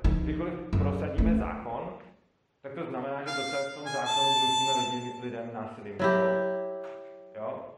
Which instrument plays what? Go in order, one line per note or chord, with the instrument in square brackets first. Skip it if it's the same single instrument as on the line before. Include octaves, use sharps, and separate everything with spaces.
[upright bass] F3 D#4
F#2
A3 C#4
[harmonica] F5
G#5
A5
[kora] F#3 E4 G4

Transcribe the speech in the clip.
kdykoliv prosadíme zákon, tak to znamená, že to, co je v tom zákonu, vnutíme lidi, lidem násilím silou. Jo?